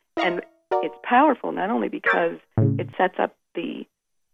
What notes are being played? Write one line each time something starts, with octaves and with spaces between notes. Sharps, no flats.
E4 D#5 F5 A#5 C#6
F#4 A#4 D5
A#4 C#5 E5 G5 D6 A6
A2 C#3